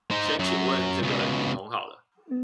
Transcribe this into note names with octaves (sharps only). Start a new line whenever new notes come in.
D#4 C5
F#2 F#3
C#2 B2